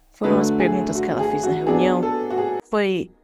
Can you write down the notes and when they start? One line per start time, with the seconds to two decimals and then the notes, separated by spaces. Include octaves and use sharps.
0.24 D3 F#3 A3 B4
0.60 G#4
0.95 F#4
1.19 G#4
1.43 F#4
1.67 F#3 B3 D4 G#4
2.03 A4
2.30 F#4
2.38 G#4